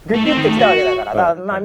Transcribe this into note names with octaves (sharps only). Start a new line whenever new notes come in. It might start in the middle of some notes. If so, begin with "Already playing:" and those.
A3
C4
D#3
A3
F#4